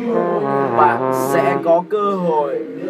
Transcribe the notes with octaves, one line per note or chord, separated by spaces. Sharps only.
F3
C#3
A#2
C3
C#3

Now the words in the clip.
bạn sẽ có cơ hội